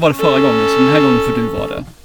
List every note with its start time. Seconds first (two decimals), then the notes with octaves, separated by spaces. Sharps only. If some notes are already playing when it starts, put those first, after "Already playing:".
0.16 C#4 A4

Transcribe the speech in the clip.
var det förra gången, så den här gången får du vara det.